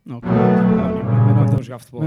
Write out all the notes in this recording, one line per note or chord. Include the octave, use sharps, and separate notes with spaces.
B2 D#3 F#3 A3 B3
F1 A3
G2 A#2 C#3